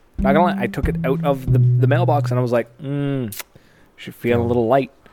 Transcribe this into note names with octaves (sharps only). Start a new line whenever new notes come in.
G3
E3
B2